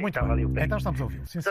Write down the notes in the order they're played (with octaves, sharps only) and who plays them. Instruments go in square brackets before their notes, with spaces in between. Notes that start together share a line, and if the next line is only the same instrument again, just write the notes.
[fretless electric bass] C2